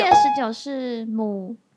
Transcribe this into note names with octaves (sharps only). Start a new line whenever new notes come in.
G#5